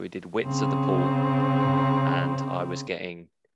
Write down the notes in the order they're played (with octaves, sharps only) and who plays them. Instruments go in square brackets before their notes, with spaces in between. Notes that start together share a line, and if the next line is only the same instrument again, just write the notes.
[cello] C#3 C4